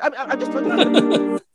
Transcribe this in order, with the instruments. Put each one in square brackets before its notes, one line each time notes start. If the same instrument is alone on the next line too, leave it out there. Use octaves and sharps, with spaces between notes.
[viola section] G3 A#3 D4 D#4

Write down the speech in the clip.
I mean, I, am just trying to.